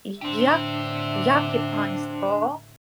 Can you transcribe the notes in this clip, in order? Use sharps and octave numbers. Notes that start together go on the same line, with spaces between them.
A1 D3 D4 G4 C5 E5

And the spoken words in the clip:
jak, jakie państwo,